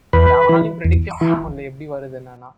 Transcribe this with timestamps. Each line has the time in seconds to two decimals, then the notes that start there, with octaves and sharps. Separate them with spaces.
0.13 E2 B4
0.49 E3
0.85 E2
1.21 E3